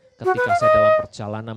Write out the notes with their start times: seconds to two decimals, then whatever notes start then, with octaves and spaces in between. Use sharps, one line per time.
0.25 F#4
0.37 B4
0.48 F5
0.60 D#5